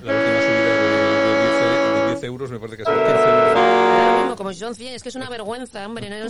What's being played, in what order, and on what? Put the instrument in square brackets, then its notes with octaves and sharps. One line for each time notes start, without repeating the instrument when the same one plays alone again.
[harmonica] E3 C#4
[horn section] B2 D3 A#4 E5
F#3 A#3 D4 F4 F#4 G#4